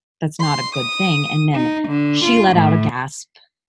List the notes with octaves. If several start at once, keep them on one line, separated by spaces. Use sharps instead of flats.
C6
D#6
D#4
D3
F4
A2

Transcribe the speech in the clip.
that's not a good thing. And then she let out a gasp